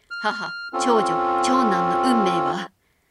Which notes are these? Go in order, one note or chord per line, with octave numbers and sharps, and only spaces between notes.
F6
C4 C#4 F4 A4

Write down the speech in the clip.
母、長女、長男の運命は、